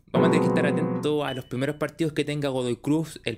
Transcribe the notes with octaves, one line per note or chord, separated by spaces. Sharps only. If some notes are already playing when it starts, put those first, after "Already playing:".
B2 F3 F#3 G#3 B3 C4
F#7